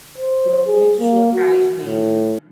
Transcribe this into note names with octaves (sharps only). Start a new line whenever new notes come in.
C5
G#4
A#3
F#4
A2